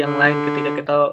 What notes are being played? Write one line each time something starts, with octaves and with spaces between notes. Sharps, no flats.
D3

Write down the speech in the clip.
yang lain ketika kita